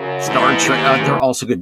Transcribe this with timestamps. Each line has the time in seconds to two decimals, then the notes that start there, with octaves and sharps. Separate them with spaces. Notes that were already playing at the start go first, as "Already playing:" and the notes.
Already playing: F#2 C#3
0.26 G#2 E3 A3 E4
0.62 D#2 G#2
0.99 C#3 E3 A3 C#4